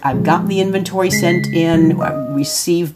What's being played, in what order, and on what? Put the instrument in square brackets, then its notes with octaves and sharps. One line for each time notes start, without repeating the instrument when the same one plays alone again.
[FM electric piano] A#2 F3 G#3
C#3 G#3 B6 C7
C#3 F3 G3
D#5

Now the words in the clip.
I've gotten the inventory sent in. I've received